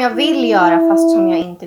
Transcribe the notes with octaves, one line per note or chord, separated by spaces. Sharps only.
E4
E4